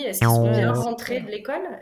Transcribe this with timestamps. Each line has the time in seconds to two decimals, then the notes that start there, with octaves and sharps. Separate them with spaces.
0.21 A#2
0.75 B2